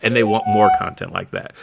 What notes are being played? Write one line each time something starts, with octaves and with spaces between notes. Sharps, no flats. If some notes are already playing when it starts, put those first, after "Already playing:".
C5
G5
F#5